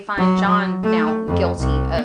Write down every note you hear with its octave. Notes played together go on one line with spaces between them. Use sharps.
F#3
F#3
A3
F2
C2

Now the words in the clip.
find John now guilty of